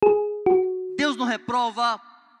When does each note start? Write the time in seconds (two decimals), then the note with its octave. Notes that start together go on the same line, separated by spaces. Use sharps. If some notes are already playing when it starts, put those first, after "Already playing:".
0.03 G#4
0.46 F#4